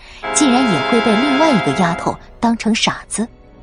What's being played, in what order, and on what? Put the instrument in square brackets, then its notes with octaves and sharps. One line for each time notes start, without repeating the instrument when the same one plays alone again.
[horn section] G#2 C3 E4 G#4 F5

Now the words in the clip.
竟然也会被另外一个丫头当成傻子。